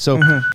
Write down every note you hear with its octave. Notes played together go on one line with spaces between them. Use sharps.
F#6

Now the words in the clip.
So Mhm.